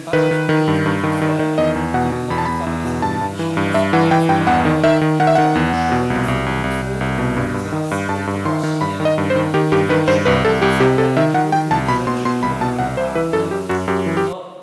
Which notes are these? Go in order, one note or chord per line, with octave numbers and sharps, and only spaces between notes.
D#3 B4
D#3
D#3
G2
G2
D#3
D#3
D#3
E2 D#5
E2
B2 F#5
B2
E2 B5
A5
E2 B5
E2
B2
G2 A5
G2
E3
G2
G2 E5
E3 F#5
E3 G5
G2 G5
E2 F#5
D#3
D#3 E5
D#3
D#3 F#5
E5
D#3 F#5
E2
E2
B2
C2
C2
C2
C2
C2
C2
B2
G2
G2
D#3
G2
G2 A5
G2
D#3 C6
D#3
G2 B5
D#3
D#5
G2
C5
D#3
D#3 G4
G2 G4
D#3 B4
G2 C5
C2 B4
C2 A4
C2 G4
C3 G4
C3 A4
D#3 E5
D#3 F#5
D#3 G5
C2 A5
B2 B5
B2 C6
B2 C6
C2 B5
B2 A5
C2 F#5
C2 C5
E3 B4
F#2 A4
F#2 G4
F#2 F#4
F#2 G4
E3
G4